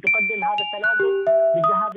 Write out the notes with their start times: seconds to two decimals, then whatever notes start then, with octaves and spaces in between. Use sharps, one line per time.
0.07 D7
0.42 G#5
0.58 F7
0.84 F#6
1.00 G4
1.27 E5
1.64 D#6